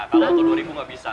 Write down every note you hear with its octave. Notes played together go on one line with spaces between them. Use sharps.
E4
C#5
F4
E4